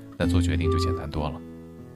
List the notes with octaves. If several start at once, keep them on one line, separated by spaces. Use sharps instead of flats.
F2 C4
G4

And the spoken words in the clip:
那做决定就简单多了。